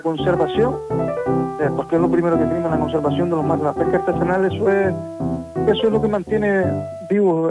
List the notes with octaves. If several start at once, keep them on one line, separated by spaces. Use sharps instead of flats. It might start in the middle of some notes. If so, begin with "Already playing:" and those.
D2 D3 G4
F#4
D2 D3 G4
A4
C2 C3 E3 A4
E5
D5
B4
C2 C3 E3 G4
C2 C3 E3
C2 C3 E3
E2 B2 E4
E2 B2
F#2 D3
F#2 D3 G4
G4
D2 C3 E3 G4
F#4
G4
D2 C3 E3
G2 E3
F#4
G2 E3 E4
E2 C3 E3
E2 C3 E3 F#4
A4
C5
D2 D3
D2 D3
G2 D3 E5